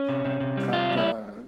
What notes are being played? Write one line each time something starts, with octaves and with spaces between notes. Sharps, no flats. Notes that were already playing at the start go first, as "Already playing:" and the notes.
Already playing: C#4
C3
C3
C3
G3
C3 F4
G3
E4